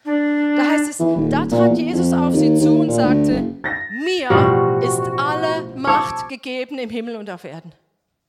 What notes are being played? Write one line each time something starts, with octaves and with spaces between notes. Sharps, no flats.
D4
E3
D#1
A#2
E2
F2
D#2
D#2
A#2
D2
F#1
A6 A#6
A1 B2 F3 G3 F#4 F6
C#5 A5 D6 E6